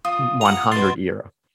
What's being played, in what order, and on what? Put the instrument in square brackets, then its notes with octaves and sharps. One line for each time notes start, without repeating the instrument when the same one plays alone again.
[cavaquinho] F4 [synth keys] D#6
[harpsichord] F#5 A#5
[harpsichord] B2 C6 [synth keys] A6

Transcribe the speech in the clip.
100 era.